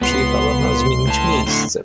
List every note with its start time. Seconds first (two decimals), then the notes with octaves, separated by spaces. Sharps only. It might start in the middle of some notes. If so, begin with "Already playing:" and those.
0.01 C#2 B3 C6
1.07 A2 A5
1.47 A2 D3 C6 C#6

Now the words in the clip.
przyjechała na zmienić miejsce